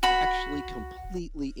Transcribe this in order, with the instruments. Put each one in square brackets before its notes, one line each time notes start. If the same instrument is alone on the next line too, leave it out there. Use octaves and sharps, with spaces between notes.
[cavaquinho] F#4 B5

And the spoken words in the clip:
actually completely